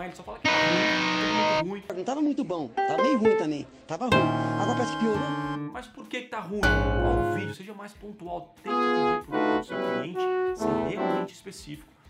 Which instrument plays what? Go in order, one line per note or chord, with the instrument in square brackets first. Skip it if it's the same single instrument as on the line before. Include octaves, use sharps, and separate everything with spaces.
[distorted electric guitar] D#4 B4
[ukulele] G4
C5
A4
[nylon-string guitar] A#2 E4 [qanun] D#3 [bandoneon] C#4 C6 G6 [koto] C5
[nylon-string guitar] D3
[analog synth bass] A#1 [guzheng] G#2 C#4 [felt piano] F#6
[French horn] F4
[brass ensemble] B3 F4 G#4
D3 A3 D#4 F4 F#4 B4
F#3 G3 B3 C#4 E4 B4
F#4
E2 A3
F#3 G3 B3 C4 D4 E4